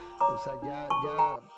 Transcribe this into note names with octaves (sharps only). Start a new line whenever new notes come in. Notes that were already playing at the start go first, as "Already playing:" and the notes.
Already playing: F4
C#5 A#5 D6
D4
A5 C#6
A4
G5 A#5